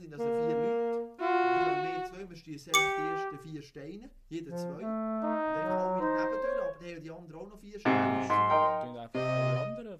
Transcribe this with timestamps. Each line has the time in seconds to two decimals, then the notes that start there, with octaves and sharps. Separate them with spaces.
0.19 A#3
1.21 F4 F#4
2.74 G4 D6 C#7
4.47 F3
4.78 A3
5.23 D#4
5.59 F#3
6.01 D#4 C5
6.41 C#5
7.85 G#2 C3
8.30 G#2 C6
8.50 D#4 A#4 G5
9.15 C3 D#5